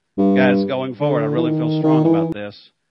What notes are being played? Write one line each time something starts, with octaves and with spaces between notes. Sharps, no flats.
G2
D3
E3
D#3
D#3
E3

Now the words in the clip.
guys, going forward, I really feel strong about this.